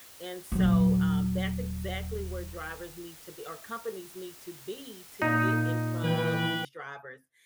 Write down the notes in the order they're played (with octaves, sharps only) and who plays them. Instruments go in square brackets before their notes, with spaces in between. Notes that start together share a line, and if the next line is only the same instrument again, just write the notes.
[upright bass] D#1 F#3
[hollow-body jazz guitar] A#2 [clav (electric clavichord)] D#4
[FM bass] E3 [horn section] B4 G5